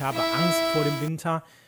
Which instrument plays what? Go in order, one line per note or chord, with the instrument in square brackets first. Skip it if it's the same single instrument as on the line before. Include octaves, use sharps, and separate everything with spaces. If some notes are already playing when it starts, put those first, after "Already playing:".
[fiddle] E4 E5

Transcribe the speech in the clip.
habe Angst vor dem Winter,